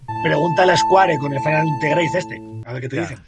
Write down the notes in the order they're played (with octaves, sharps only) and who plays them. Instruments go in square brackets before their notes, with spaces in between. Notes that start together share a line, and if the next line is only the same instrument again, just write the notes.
[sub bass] A2 [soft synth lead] A5